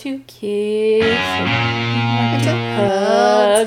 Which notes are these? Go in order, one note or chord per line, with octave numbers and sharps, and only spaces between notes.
F#2 C#4
A#2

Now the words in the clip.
to kiss her? You want to to hug?